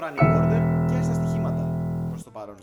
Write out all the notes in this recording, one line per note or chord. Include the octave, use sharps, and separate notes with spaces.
E1 E5 E6 C#7